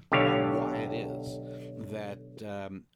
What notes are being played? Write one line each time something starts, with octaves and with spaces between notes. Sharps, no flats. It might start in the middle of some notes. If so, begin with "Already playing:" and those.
B1 D3 G4 C#5 F5